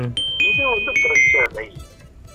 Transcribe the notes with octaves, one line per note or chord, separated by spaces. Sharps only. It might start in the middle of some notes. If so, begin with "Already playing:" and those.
G7
D#7
C#7
C7